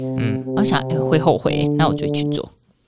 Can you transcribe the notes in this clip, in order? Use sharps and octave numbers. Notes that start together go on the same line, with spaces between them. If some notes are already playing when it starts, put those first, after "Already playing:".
Already playing: C3
C3
D3
D3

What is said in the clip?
嗯，我想，哎、会后悔，那我就去做，